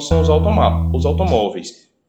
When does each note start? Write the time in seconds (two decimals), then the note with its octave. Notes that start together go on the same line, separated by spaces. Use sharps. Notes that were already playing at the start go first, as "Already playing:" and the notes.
0.11 E2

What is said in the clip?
são os, os automóveis.